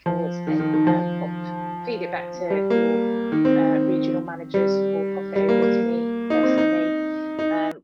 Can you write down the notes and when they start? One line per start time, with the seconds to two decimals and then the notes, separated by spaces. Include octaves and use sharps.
0.06 F3
0.47 D#3
0.60 D#3
0.74 D#3
0.87 F3
2.50 G3
2.70 A#3
3.32 D#3
3.45 C4
4.54 G3
5.36 G3
5.49 A#3
5.62 A#3
6.30 D#4
6.43 C4
6.58 D#4
7.39 D#4